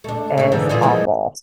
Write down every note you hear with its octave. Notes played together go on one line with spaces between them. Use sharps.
A3 D4
C#4 E4
G#2 D3 E3
E3 F4 G#4
F3 G#3 A#3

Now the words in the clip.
is awful.